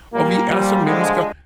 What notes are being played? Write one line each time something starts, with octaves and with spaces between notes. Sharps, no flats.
A#2 G3 A#3
A#2 F3 G3
D3 F3 G#3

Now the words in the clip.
Og vi er som mennesker